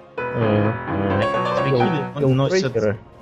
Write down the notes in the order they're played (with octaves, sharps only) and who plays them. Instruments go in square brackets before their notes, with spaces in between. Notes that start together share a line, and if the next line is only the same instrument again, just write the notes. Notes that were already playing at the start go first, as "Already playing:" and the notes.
[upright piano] E1 B4
D#2 C#3 E3
E1
D#2 C#3 E3
C#2 C5
C#5
B2 F#3 C#5
D5
C5
C#2 C#5
B2 F#3 G5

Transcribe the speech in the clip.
А, а. Такие прикиды носят...